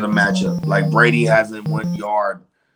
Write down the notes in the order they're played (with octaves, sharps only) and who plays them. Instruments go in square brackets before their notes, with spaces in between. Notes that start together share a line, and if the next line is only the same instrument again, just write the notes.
[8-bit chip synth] F3
F#3
F3
D#3
D#3
F3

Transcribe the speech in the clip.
the matchup. Like Brady hasn't went yard